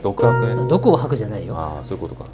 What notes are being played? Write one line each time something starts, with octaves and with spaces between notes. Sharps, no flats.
B2 A#4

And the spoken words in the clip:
毒白ね。毒を吐くじゃないよ。ああそういうことか。